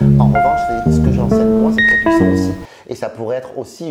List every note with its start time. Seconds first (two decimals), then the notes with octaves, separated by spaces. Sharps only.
0.01 C#2
0.35 F5
0.86 D#2
1.06 C2
1.31 A3
1.78 A#6
2.06 E4
2.20 F#2